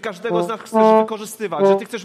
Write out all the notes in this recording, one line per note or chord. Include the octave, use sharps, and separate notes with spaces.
F3
A3
G3